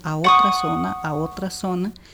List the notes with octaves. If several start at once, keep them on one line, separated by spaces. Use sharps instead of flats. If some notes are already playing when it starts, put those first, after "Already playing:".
F#5 C#6 D#6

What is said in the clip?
a otra zona, a otra zona,